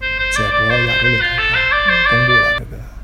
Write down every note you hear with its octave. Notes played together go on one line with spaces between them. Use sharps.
C5
C5
D5
D5
C5
C5
C5
F4
A4
C5
D5
C5
D5
D5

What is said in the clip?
在博鳌亚洲论坛上公布了这个